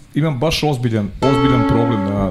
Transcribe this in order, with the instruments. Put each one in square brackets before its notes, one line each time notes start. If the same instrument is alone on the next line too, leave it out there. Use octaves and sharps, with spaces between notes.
[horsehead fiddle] C#4 [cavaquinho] A4